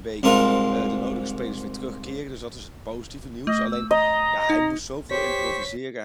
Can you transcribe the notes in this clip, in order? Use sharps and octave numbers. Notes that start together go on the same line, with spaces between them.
C2 G#2 F4 A#4
A3 D#5
E6
D#5 A#5
D#4
G4 C5 C#5 C#6 B6